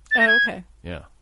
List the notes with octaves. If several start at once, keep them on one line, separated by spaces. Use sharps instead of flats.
A6
A#6
G#6